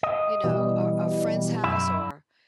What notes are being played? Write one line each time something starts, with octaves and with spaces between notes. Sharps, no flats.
D#5
B2 E3 G3
F#2 E4 E5